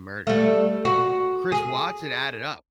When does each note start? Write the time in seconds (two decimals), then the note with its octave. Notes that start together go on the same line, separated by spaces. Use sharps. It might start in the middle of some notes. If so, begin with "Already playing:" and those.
0.27 G3 A3
0.85 F#4
1.52 G#4